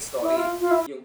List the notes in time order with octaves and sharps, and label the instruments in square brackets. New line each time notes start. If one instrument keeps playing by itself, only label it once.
[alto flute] E4
F4
F4
E4